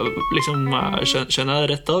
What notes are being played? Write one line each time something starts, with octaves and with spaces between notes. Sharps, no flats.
A4
C#6
C6
E6
B3
G3
C#4